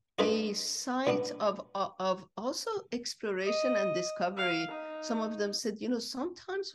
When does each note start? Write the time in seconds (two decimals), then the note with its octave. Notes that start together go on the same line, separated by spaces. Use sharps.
0.19 D4 D#4 F4 G#4 A#4 B4
1.07 A#2 B3 D4
3.44 D#5
4.37 F5
4.71 D#4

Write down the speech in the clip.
a site of of also exploration and discovery some of them said, you know, sometimes